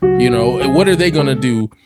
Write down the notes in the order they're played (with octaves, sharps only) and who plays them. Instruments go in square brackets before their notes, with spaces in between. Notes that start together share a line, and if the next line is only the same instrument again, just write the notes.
[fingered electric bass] C#2 C#3 F#3 [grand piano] F#4
[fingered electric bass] C#2 C#3 F#3
[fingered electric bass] C#2 C#3 F#3 [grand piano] G#4
[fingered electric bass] C#2 C#3 F#3
[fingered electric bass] D2 C#3 G#3 C#4 [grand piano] A4